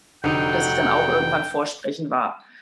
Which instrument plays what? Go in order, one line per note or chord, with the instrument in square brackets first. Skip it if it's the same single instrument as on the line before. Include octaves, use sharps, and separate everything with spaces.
[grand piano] F1 [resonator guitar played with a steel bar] D3 D#4 [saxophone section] F#3 F#5 [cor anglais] G5